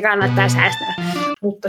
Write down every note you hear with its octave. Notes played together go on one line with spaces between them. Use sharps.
B2
A5
F3
D4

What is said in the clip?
kannattaa säästää. Mutta